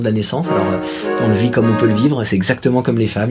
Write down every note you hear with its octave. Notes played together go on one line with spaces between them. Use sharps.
D#3 F#3 D#4 A#4 C#5
G#3 D#4 F#4 A#4 C#5
A#3 D#4 G#4 C#5